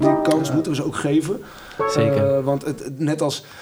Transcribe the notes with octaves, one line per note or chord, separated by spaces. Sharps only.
D#4 E4 G4 D#5
A4 C#5 C#6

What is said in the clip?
Die kans moeten we ze ook geven. Zeker. Eh, want het, het- net als,